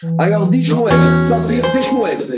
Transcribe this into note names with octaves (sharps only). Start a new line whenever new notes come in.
E3
E2 C#4 F#4
C5 G#5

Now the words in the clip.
Alors, dis Shmuel, ça fait, c'est Shmuel,